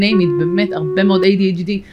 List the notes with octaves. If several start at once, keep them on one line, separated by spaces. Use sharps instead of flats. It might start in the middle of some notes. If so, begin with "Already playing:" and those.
F#4
F4
F#4